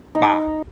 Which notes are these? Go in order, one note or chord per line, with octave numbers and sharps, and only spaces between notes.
D#4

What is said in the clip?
把